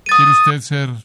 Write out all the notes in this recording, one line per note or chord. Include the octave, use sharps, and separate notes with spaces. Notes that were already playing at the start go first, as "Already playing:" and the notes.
D#6 A6 D#7